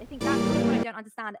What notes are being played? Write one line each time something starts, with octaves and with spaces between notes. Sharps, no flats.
A2 E3 G3 A#3 D5 D6